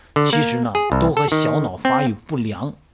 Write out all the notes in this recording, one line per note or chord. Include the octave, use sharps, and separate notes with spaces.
D3
A#3
G#4
C2
A4
D#3
C4